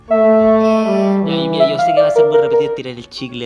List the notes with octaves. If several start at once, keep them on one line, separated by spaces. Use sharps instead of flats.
A3 E5
G3
E3
E5
F5
D5
A#4
A#4
A#4